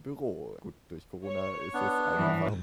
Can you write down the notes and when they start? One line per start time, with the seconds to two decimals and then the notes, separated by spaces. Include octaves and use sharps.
1.24 C#5
1.74 B3 D4
2.15 G2 E3